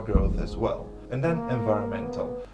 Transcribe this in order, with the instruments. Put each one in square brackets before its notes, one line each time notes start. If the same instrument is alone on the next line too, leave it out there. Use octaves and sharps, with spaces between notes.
[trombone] G#2 [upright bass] F4
[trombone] A#3
B3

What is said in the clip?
growth as well. And then environmental.